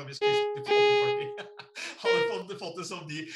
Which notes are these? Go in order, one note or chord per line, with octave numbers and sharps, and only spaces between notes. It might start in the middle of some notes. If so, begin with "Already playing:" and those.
G#4
G#4
A#4